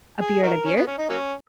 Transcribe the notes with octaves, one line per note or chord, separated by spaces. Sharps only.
G#4
D#4 F#4 A#4
C#4
B3
C#4
D#4
F#3 A#3 C#4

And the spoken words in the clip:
a beer and a beer?